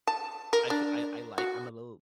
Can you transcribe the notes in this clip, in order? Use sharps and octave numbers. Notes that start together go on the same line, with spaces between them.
A5
A#4
D4
F#4